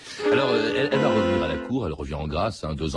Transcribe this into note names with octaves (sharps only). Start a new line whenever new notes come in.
D4 G#4
A3 C4 F4 B4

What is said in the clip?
Alors, euh, elle, elle va revenir à la cour, elle revient en grâce hein, deux